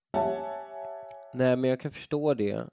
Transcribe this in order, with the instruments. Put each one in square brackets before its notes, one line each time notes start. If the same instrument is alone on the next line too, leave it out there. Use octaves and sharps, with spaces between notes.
[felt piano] G4 C#5 E5 F#5 G#5 A5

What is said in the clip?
Nej, men jag kan förstå det.